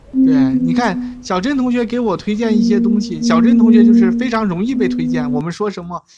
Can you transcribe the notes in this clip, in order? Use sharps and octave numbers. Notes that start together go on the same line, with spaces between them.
C4
B3
A#3
A#3
B3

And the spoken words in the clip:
对，你看小珍同学给我推荐一些东西，小珍同学就是非常容易被推荐。我们说什么